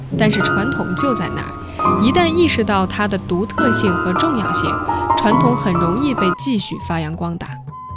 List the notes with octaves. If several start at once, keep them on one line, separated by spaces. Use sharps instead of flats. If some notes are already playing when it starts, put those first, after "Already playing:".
F#2 C#3 E3 G#3 B3
F#6
D#6 F6
C#6 D#6
D#6
G1 F2 C3 C6 D6
A2 F#3 B3 E4 E6 F#6
D#6 F6
D6 E6
D#6 F6
D6 E6
G#5 A#5
A#5 C6
C#2 C#3 E3 B5 C#6
D6 E6
D#6 F6